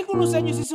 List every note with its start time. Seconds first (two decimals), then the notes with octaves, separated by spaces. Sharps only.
0.13 A#2
0.38 A#2